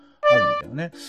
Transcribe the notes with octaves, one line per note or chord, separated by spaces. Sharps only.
D5